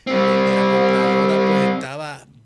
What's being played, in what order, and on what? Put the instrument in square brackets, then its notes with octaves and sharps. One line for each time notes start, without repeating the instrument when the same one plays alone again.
[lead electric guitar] G3 C4